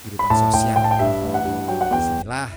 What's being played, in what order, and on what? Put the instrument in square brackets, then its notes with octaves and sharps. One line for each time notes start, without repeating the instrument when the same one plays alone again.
[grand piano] B5
A2 A5
A2 G5
A2 G5
A5
G5
G2 E5
A1
F#5
G2
F#3 G5
F#5
E2 G5